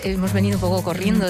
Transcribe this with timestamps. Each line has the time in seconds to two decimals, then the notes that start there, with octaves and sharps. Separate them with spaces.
0.23 G#2
0.56 G#2
0.90 F#3